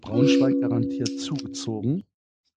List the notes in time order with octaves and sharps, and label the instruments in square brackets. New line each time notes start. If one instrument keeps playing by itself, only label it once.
[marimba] C#4 F4 B4